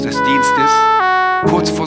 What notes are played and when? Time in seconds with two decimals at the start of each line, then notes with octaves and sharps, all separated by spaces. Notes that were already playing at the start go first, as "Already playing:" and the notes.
Already playing: E2 C#3 G#3 C#4
0.15 B4
0.57 A4
1.00 F#4
1.42 E2 D#3 G#3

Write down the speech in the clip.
des Dienstes, kurz vor